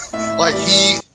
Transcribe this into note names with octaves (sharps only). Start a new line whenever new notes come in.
A2 E5
E3 G3 D5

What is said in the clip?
Like he